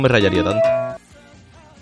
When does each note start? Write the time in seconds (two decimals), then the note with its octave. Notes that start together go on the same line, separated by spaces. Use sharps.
0.21 D#4
0.34 D#4
0.51 E5
0.64 B2